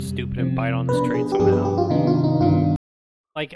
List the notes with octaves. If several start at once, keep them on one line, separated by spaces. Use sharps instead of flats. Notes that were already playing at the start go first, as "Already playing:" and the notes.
Already playing: F2 C3 G3
C3 F3 C4
B2 B3 D4 B4
G#4
G4
G2 F3 B3 D4 G#4
B4
G4
F4
C3 D#3 B3 D4 D#4
F4
D#4
G2 D#3 B3 D4 F4